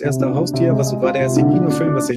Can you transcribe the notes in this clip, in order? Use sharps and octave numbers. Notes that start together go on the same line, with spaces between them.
C3
D4
D4
C3
G#3
G#3
F4
C3
D3
D4
D4
D4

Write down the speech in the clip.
erste Haustier? Was war der erste Kinofilm? Was der